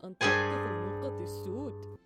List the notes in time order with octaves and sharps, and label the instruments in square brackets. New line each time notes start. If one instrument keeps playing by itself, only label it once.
[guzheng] G2 G3 G#4 C5 G#5